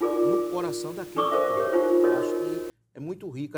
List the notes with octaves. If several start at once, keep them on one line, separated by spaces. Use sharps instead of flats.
D#4 F4 G#4 A#4 D5
D4 A4 D5 C#6 D6 E6
A#4 C5 E5
G4 A#4 C#5
D4 D#4 F4 C5
D#4 F#4 A#4 C#5 D#5